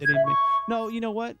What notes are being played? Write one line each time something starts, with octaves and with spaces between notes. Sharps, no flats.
G#6
E5
C#6